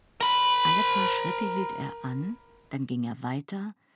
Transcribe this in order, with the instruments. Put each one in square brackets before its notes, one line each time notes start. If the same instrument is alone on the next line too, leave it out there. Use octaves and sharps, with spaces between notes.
[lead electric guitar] A#4 B5